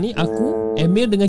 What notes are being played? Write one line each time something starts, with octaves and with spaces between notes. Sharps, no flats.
A2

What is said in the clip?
ni Aku Emir dengan